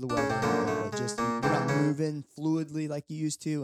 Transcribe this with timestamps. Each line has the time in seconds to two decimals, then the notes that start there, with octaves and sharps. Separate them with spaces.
0.10 D4
0.17 C#3 C#4
0.30 C3 C4
0.42 F#2 A#2 D3 F3 A#3
0.68 A3
0.93 G#3
1.18 A#2 A#3
1.43 G#2 C3 E3 C4
1.68 C#3 C#4